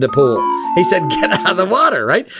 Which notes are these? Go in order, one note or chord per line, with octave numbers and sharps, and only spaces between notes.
A3 D#6
C#6
F4
B5
C#4 A#5
A#3 A5
F#4
D#4
A3
F4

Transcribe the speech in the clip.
the pool. He said, Get out of the water, right?